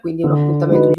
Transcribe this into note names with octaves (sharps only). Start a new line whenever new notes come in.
D3
G#3 D#4 F#4 B4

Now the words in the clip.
quindi un appuntamento di